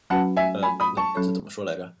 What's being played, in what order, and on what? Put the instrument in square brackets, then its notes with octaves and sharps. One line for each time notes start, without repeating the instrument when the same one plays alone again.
[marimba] F#3 C#4 F#4 B4 [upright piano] F#5 A5
[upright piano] E5 G#5
G#5 B5
B5 D#6
A5 C#6
[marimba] F#3 C#4 F#4 A4 C#5